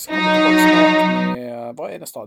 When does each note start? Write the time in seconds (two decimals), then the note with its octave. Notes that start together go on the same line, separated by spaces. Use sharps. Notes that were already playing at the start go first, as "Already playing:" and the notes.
0.11 F#3 D#4